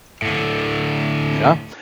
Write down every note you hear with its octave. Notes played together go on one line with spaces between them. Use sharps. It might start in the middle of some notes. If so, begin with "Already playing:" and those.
A2 D3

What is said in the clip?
Ja.